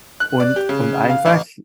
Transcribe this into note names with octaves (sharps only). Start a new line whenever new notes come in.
F#6
D5
G4
C#3
F5
A1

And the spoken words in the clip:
und, und einfach